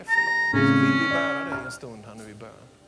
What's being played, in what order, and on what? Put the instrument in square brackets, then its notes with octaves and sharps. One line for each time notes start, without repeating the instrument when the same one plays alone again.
[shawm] A#5
[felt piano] A2 C#3 C4 [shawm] C#4
[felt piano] D5
F6